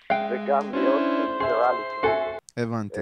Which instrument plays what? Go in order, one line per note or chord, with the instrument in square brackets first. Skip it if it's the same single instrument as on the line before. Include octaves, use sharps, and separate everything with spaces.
[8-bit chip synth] G#3 [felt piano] E5 F#6 [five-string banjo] F5 G5
[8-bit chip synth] C#4 D4 E4 [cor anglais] C5
[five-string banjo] G#4 [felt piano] E5 C6 [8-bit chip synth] C7
[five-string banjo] F#4 A4 [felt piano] E5 G#5 C6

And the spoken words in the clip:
וגם להיות אה, ליברל עקבי. הבנתי.